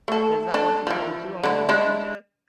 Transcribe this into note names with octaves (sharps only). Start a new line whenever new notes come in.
A3 A4
D4 A4
E3 F3
D3 A3 E4
G#3 D4 E4